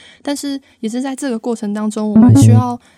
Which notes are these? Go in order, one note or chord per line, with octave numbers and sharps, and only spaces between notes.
A3
B3
A2
C#4
A2